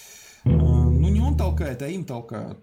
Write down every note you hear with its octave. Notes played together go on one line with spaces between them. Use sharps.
D#2 B2